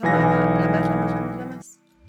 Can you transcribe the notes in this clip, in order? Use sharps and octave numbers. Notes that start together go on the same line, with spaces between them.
B1 E3 G#5 A#6